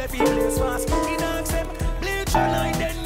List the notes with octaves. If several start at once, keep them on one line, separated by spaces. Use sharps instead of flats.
D4 A4 A#4 C5
D#4 E4 B5
E1 B1 E4 D#5 G5 A5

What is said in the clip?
every place fast. The dark them bleach at night, then